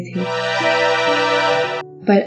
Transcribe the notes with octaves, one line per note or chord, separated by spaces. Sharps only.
B4 D5 E5 G5 A#5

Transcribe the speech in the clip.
थे। पर